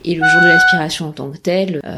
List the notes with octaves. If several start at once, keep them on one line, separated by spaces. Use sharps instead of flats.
F#5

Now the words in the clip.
Et le jour de l'aspiration en tant que tel,